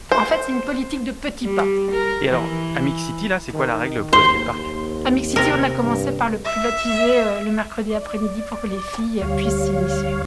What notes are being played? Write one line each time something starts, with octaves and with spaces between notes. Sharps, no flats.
C5
G3
A#4
E3
D#3
D#2 C5
D#2
C3 A#4
G2
E5
D5
D2 G3 C#5 F5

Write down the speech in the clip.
En fait, c'est une politique de petits pas. Et alors, à Mix City, là, c'est quoi la règle pour le skatepark? À Mix City, on a commencé par le privatiser euh, le mercredi après-midi pour que les filles puissent s'initier.